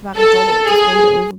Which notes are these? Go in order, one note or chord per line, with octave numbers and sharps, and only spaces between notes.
A4
G#4